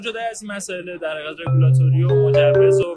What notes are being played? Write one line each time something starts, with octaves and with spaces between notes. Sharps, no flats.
C3
G#4
D5
G4